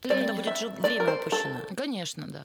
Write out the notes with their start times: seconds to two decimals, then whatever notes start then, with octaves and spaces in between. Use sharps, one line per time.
0.10 G3 C4 D5
0.47 E5
0.84 D5
1.00 A#4
1.08 C5
1.32 A4